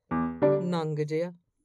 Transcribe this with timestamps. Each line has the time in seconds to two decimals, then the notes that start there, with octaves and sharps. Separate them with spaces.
0.11 E2
0.42 D3 G3 D4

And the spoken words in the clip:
ਨੰਗ ਜਿਆ